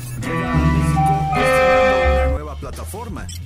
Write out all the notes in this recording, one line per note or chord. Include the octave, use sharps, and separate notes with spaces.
E3 B3
D2 D3 D#3
G5
C4 G#4 D5 F#5 D#6 C7
D#6
C#2